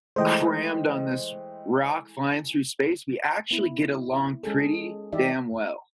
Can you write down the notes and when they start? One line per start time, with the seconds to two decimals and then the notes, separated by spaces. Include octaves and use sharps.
0.16 E3 G#3 A3 C5 D#5 G5
3.51 B3 E4
4.43 G#3 C#4 G#4 A4
5.12 E3 D#4 G4 D5 E5